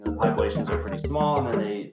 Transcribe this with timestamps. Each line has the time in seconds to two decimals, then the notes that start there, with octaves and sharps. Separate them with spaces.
0.06 D#2 D#4
0.23 D#3 G3 A#3 A#4
0.38 D#2 A#4
0.55 D#3 G3 A#3
0.72 D#2 G#4
0.88 D#3 G3
1.04 D#2 G4
1.21 D#3 G3
1.36 G2 G#4
1.53 E3 G3 G4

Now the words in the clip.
know, the populations are pretty small and then they,